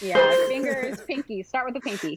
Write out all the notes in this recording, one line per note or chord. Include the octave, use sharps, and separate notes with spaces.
C5